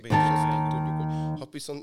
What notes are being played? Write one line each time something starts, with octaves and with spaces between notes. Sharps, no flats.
D#2 D#3 A5